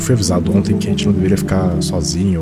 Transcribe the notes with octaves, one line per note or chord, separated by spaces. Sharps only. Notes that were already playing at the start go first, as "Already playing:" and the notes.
Already playing: G2 E3
A3 B3
G3 A3
G3 A3
D#2 D3 F#3 G#3
F3 G3
F3 G3
F3
E3 F#3
F3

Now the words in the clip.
fui avisado ontem que a gente não deveria ficar sozinho